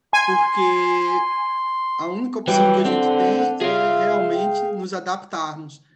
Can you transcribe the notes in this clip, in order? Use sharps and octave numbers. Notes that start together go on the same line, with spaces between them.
G#5 C6
E3 F#3 G3 G5
D3 C4 F#5
F4 G#4 E5 F5
G5